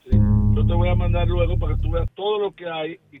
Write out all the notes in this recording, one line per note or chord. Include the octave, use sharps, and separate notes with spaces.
D1 G#2